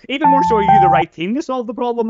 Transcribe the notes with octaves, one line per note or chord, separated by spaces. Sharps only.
F3 A5
D2
D3 G5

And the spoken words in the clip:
Even more so, are you the right team to solve the problem?